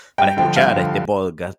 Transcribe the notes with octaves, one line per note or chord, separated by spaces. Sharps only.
G2 G5
D3 F3 G5
G2 F5
D3 F3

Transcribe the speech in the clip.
para escuchar este podcast.